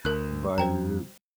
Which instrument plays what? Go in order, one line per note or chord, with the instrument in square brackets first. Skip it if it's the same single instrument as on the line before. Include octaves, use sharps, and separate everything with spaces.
[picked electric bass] D2 [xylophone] A#4 F#6
[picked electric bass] F2 [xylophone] C5 G5 A#5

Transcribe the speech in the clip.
weil